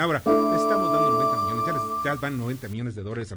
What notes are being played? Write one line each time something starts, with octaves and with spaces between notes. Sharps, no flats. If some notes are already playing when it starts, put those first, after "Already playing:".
A3 D4 E4 D6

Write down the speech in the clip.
Ahora, les estamos dando 90 millones, ya les ya van 90 millones de dólares a